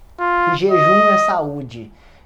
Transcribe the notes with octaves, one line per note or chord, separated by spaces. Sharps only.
F4
D#5